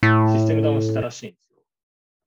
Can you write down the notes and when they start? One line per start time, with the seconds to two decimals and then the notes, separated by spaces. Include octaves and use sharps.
0.03 A2